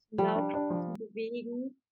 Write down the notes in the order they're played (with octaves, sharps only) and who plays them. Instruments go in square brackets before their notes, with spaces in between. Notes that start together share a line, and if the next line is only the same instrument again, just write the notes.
[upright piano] F3 [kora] G3
[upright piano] D4
D4
F3